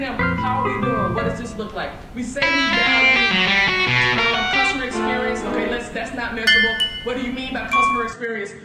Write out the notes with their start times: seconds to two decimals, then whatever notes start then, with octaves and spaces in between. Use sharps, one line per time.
0.19 A#1 F2 B4 C5 F6
0.38 A2 B5
0.65 G4 G#4
0.83 C3 C5 D6
0.95 B1 E2 A2
1.18 B1 F2 C#5 E5
2.43 E4
2.73 F4
2.86 C4
3.16 G4
3.31 F#3
3.48 G3
3.69 F#4
3.88 B2
4.19 A#4
4.34 F#5
4.53 G4
4.92 A3 F4 A4 F#5
5.40 G3 G#3 B3 D#4
6.47 F#6 A6 C7 F#7 G7
6.80 F#7
7.72 C#6 D7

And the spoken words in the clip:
them, how are we doing? What does this look like? We say we value um, customer experience, okay, let's that's not measurable. What do you mean by customer experience?